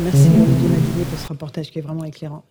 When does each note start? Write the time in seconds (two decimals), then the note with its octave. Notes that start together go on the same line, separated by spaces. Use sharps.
0.13 C#3
0.24 E3
0.36 A3
0.47 C3